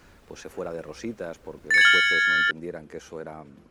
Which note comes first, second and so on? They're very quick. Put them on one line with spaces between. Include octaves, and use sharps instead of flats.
A6 C#7 G#6 F#7 F6